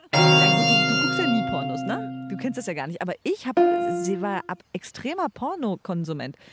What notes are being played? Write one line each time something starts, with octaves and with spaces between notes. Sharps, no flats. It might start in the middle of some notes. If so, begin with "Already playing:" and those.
C3 D#3 F#3 C#5 F5 A#5
F4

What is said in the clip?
Na gut, du, du guckst ja nie Pornos, ne? Du kennst das ja gar nicht. Aber ich habe, sie war ab extremer Pornokonsument.